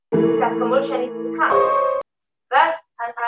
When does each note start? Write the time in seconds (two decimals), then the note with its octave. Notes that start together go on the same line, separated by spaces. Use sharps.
0.12 E3 A3 A#3
1.50 C5 C#5 D#5 C#6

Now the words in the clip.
את האקמול שאני צריכה. ואז